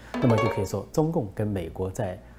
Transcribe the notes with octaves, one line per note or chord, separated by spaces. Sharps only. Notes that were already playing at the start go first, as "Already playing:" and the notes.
B3
E4
A4
C#5
A#4